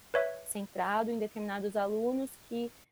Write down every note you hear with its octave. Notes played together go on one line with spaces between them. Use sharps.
B4 C#5 E5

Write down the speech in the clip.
centrado em determinados alunos que